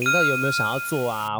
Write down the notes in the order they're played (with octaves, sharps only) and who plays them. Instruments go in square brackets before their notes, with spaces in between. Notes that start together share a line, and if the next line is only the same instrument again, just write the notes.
[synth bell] F6 D#7